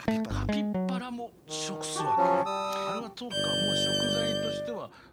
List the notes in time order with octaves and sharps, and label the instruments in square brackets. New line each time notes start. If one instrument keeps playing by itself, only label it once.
[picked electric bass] A3
G1
G#3
F#3
[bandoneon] D#3
[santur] F#4 G4 A5
[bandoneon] F3 F#3 C#4
G3 D#6 E6
[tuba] G1 [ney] D5 [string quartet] G6